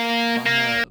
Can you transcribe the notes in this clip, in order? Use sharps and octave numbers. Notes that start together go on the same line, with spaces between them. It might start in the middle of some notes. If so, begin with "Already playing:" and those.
Already playing: A#3
A#3